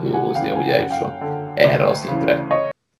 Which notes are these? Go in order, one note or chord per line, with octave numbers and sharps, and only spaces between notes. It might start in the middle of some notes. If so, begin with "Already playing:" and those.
Already playing: D#2
F#5 G#5
C#3 E3 F5 G5
G#5
G5
F#2 F#5
F5 G5
D3
D2
C#3 E3
C#5 D#5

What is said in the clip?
dolgoznia, hogy eljusson erre a szintre.